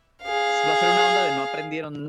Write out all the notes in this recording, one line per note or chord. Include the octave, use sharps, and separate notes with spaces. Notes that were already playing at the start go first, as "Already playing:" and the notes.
G#4 F5